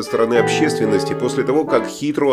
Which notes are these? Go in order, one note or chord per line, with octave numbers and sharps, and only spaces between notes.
G#4 D5
A#2 E3 B3 G4 A4
D#3 C#4 G#4
F#3 D4 E4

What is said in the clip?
стороны общественности после того, как Хитро